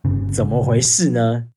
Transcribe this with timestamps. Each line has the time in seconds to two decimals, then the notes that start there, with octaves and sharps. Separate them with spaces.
0.05 G1 C#3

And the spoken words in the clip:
怎么回事呢？